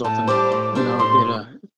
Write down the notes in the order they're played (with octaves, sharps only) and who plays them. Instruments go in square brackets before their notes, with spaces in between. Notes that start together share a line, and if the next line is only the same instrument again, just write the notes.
[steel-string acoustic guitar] A2 [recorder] A5
[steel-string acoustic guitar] G3 D4 G4 C5 [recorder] D6
[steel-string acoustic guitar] A2
G3 D4 G4 C5
[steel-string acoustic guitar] A2 [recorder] C6